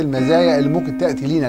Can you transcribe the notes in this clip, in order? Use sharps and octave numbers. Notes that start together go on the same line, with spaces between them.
C4 D#4